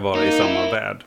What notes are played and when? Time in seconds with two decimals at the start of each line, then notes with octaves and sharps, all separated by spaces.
0.14 A#3 D#4
0.41 E4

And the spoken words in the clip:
vara i samma värld